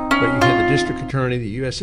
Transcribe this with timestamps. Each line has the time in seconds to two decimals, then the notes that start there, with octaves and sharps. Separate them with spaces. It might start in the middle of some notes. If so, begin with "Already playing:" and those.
Already playing: C4 D#4
0.11 C#4
0.41 F4